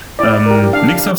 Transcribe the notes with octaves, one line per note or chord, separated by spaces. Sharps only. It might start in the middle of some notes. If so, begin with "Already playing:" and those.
E4 D5
G4 A#4
D4 F5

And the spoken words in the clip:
ähm, Nixdorf